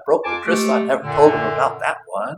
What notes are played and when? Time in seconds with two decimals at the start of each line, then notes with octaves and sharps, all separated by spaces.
0.24 F2 F4 G#5 A5 D6
0.46 G#3 A3 G4
1.03 F#2 A#2 D3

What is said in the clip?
broke the crystal. I never told them about that one,